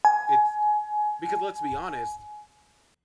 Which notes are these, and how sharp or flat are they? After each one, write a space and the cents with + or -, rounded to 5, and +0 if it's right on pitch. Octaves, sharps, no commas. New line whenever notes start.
G#5 +20